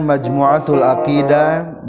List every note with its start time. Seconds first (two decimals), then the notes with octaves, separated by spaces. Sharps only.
0.23 F3
0.48 D#3
0.73 F3
0.97 D#3
1.16 C#3
1.35 D#3